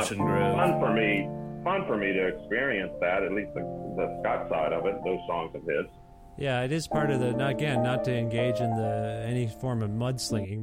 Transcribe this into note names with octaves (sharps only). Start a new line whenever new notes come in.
D3 F3 A3 A5 C6
F5 A5
D#5 G5
D5 F5
C5 D#5
D5
C5
D5
D5
C3 F3 C4 D5 F5
D5 F5
D5 F5
C5 D#5
D5
C5 D#5
D#5 G5
F5 A5
A2 A3 D#4 D#5 G5
D5
D#5 G5
D5
D5
C5 D#5
F5
G5
D5 F5
A3 D4 F4